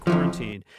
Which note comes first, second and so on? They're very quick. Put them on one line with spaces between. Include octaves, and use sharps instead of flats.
F3 E3 F2